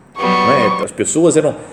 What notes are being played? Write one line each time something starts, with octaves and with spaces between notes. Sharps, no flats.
F#3 G3 B3 C#6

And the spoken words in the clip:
não é? as pessoas eram,